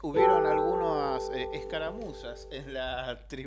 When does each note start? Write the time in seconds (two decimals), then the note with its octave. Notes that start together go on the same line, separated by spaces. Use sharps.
0.14 G4 A4 B4